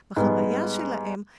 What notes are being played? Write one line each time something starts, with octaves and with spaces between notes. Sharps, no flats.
G#2 G3 B3